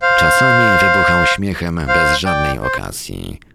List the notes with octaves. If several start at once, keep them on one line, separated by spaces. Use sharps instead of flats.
C5 F5
C5 F5
D5 G5
C5